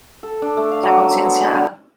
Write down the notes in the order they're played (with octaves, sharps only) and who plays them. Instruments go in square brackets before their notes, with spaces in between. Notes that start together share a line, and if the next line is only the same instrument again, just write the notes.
[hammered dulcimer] A4
D4
A3
F5
F#3
D6
C5
B3
G#5
D3